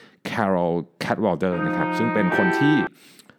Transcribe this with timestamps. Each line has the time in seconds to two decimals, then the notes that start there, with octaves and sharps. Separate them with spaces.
1.51 F3 D#4
2.30 C4 E4 F#4 G4 A4 G5